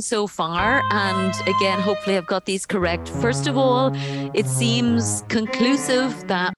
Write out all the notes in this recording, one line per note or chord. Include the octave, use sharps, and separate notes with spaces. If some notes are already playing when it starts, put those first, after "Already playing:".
G#2 C5
E5
C6
D#5
E2
C#3
C3
G#2
C4
D3
F#3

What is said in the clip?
so far, and again, hopefully I've got these correct. First of all, it seems conclusive that